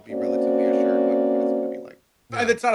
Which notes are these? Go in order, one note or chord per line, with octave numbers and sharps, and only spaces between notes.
A#3 C4 C#4 F#4 C5 D5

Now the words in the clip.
be relatively assured what what it's going to be like. yeah. And it's not